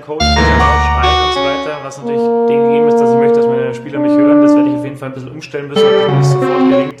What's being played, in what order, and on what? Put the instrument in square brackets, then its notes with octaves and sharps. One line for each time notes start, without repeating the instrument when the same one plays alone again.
[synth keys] D2 [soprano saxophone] F5
[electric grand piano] G#2 E3 A#3 [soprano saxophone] A#5
[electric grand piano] F#5 C#6 D6
[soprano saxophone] F#4
C#4
[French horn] A#3
D4
[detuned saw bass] G3 [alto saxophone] A4
[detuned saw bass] C#3 [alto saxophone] F#4
[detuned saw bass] C4
[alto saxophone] C#5